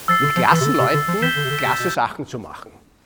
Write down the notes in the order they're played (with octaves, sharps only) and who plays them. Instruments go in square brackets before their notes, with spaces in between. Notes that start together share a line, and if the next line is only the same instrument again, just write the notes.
[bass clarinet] F3 [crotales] E6 A6 C7
[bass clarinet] D3
F3
E3
C3
D3
C3
D3
F3
[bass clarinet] E3 [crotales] G6 B6 E7 G7
[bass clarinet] D3
C3
D3
C3
B2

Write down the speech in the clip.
mit klassen Leuten klasse Sachen zu machen.